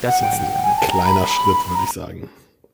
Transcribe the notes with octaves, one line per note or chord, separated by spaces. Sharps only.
F#5
G5
F#5
G5
G#5
A5
A#5
B5
A#5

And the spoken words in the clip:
Das meine ich damit. Kleiner Schritt, würde ich sagen.